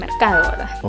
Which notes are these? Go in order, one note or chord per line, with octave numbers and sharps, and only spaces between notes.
A#5
A5
F#6
G5